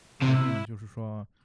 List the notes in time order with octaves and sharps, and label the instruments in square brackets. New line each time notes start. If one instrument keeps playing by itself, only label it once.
[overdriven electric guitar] C3 [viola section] E4